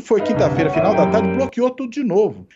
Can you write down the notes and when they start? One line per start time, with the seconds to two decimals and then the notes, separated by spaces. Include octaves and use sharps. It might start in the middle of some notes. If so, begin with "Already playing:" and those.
0.19 D#4 B4 D#5 F5
0.34 G1 C2
0.57 C#4 C#5 F#5
0.73 A1 A#3 E4 D#7
0.91 F#2 F#3 G3 A#3 G5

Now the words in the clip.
foi quinta-feira, final da tarde, bloqueou tudo de novo.